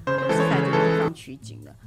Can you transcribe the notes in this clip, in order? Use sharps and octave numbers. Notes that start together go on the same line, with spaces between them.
C#3 C5
C5
E3 G#3 A4
C#5
C#3
E3 G#3 A4